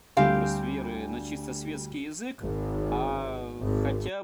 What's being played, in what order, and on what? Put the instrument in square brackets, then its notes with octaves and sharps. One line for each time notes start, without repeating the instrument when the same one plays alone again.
[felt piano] D2 G3 G#5 [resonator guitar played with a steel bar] C4 G4 F5
[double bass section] G#1
G#1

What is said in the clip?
образ веры на чисто светский язык, а хотя